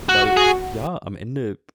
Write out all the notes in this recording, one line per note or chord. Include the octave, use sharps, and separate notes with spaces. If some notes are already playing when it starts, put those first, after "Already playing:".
F#4
F#4
G#4